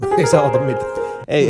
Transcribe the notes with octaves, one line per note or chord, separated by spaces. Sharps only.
G4
G#4
A#4
C5
C5
G#4
A#4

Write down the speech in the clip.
ei saa auta mitään. ei,